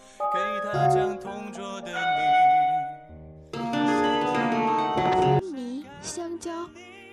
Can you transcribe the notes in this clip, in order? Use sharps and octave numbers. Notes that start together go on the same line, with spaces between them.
D5 G#5 D#6
G#6
C#2 F#4 F5
F#5
A#3
D4
G#4
B5
B3
A#3
A3
D#4
F#5
F#3
C#3